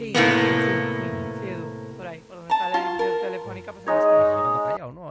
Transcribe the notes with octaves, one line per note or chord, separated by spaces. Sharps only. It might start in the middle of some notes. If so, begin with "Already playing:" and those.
A2 C3 A#3 B3
A5 A#5
F4
A#4
G#3 D#4 C#5